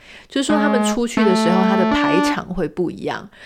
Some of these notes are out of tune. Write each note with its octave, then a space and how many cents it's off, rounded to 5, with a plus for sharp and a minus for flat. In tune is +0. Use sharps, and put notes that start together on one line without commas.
G#3 +25
A3 +0
D4 -10